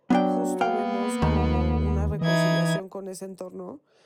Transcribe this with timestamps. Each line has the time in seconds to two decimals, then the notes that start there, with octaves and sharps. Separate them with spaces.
0.10 F#3 B3 D4 G5
0.61 A#3 B3 F5 G5
1.22 D#2 D#3 A3
2.21 E3 D#4 E4 G#6